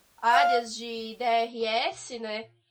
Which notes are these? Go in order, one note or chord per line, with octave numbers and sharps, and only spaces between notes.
F5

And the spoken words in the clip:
áreas de DRS, né?